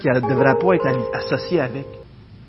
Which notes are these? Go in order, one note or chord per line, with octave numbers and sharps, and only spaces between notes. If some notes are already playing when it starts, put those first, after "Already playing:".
G4 G#4 C#5 G#5
A#4 A#5
A#4 A#5
A#4 A#5
C5 C6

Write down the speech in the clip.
qui ne devrait pas être associé avec.